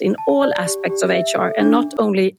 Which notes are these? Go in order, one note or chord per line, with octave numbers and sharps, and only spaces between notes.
A5
D5
G4
G4
E5
A4
D4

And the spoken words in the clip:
in all aspects of HR and not only